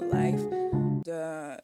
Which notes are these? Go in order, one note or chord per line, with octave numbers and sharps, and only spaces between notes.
F4
C#3 G#3 D4 F#4
G#4
F#4
C#3 G#3 D4 F4